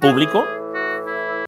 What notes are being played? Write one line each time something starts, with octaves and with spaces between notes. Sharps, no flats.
F#4
A2 E3 G#4
F#4
E4